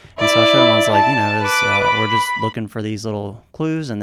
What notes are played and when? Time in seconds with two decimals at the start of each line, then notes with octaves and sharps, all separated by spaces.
0.18 E4 D5
0.92 A5
1.41 B4 D6
1.85 B5